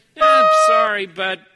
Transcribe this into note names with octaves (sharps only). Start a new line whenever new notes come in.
D#5